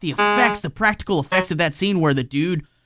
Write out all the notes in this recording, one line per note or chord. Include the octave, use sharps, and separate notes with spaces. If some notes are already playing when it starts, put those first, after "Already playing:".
G#3
F#3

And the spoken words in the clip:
The effects, the practical effects of that scene where the dude,